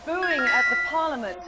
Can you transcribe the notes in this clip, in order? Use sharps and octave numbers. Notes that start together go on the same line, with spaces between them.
G#6
A#6
F6
B6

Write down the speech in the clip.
booing at the parliament